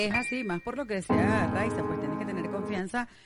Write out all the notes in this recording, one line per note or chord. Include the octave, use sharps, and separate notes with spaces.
A#6 D7
F2 G#2 B2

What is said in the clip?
Es así, más por lo que decía Raiza, pues tienes que tener confianza